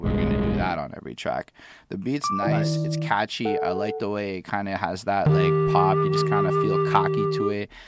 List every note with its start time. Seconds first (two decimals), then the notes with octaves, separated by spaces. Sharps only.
0.04 D1 B1 G2 G#3
2.24 D6
2.43 D#3 E4 D5
3.45 A4 F#5
5.26 D#3 G4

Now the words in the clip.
We're gonna do that on every track. The beat's nice. Nice. It's catchy. I like the way it kind of has that like pop. You just kind of feel cocky to it.